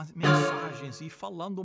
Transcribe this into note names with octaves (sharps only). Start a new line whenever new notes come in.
D3 F4 C#5 D6 F6